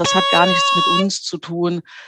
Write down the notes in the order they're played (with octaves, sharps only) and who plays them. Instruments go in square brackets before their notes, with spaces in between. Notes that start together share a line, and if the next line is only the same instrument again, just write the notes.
[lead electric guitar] C#5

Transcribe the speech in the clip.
Das hat gar nichts mit uns zu tun.